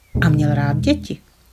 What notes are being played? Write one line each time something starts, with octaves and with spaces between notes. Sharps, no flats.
E2 B2 G#3 D4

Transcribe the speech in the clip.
A měl rád děti.